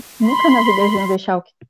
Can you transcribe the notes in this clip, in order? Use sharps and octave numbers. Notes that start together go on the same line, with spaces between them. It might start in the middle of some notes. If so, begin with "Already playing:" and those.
B5 C6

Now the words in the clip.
nunca na vida eles iam deixar